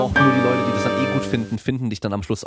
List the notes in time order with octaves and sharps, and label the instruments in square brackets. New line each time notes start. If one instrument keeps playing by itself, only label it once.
[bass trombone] G2 [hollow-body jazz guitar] C#4 [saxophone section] D#4 A4 D5 [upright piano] D6 G6